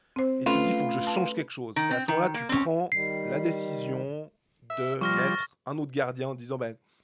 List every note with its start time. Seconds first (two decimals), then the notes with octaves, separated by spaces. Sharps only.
0.16 C4 C5
0.46 A3 C#4 F4 B4
1.07 A5
1.76 D#3
1.91 C4
2.08 D#3
2.34 A#3
2.49 C4 C#4
2.92 D#3 G3 C7
4.70 E5
5.01 F3 G3 C#6 F6 A#6
5.17 A6